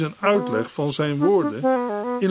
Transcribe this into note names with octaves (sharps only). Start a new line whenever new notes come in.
G#3
B3
D4
D4
C4
B3
G#3
B3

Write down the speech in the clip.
een uitleg van zijn woorden in